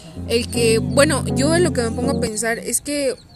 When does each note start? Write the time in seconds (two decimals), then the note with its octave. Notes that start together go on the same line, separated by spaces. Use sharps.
0.16 F2
0.54 C#3 F#3 B3
0.91 F2
1.29 C#3 F#3 B3
1.65 F2
2.03 D#3 F#3 A#3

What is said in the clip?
el que, bueno, yo lo que me pongo a pensar es que